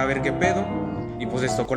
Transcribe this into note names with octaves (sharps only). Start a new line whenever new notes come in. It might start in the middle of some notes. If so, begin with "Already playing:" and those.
Already playing: C2
C3
E3
G2 D#5 F5
D#3 G#3 B3
A#2
F#3 A3
A2 E5 F#5